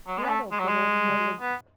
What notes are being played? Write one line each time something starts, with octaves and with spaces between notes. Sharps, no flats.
F#3
G#3
B3
A3
G#3
F#3
G#3
B3